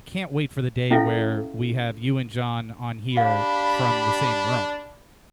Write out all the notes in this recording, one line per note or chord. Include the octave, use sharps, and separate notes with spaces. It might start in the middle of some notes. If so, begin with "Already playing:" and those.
C#4 E4 A4 E5 F5
D4 G4 F5 B5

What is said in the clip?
can't wait for the day where we have you and John on here from the same room.